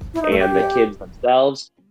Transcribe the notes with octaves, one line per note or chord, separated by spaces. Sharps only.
E4
D#4
A3
G4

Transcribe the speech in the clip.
and the yeah. kids themselves.